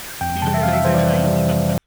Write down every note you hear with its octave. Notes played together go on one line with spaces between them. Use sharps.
F2 G5
C3 E3 G3 A5
E5
F2 F5
E5
C3 E3 G3 C5
D5
F2
C3 E3 G3
F2